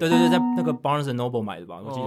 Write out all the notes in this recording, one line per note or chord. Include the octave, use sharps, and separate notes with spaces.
B3 A#5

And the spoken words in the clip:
对对对，在那个 Barnes and Noble 买的吧，我记得。